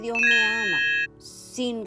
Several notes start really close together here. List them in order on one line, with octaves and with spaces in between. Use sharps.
E7 D#7 G#6 A#6 G7